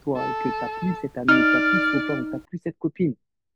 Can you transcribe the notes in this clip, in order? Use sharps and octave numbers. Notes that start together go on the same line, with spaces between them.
A4
D#4 D5 F6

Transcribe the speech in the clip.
toi, et que t'as plus cet ami, ou que t'as plus ce copain, ou que t'as plus cette copine,